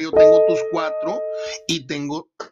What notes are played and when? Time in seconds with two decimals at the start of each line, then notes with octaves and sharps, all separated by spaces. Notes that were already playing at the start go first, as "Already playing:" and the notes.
0.13 A4 D#5